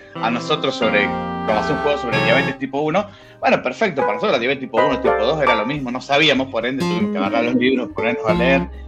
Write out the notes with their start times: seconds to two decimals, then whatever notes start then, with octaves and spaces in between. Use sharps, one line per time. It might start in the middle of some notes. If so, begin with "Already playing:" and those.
0.15 E3 C4
0.81 F2 A#3 G4 F5
1.46 G#2 A3
2.12 C3 E3 F#3 C#4 A4 C#5
3.99 B4 G#5
4.77 B4 C5 D#5 G#5 B5
5.04 G4 A4 C5 D5 F5
5.47 C5 A5 A#5 D6
6.80 F3
7.00 G#3
7.26 D#4
7.98 A4
8.28 F3